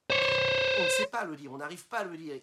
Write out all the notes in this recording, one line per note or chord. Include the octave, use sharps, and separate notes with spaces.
C5 C#5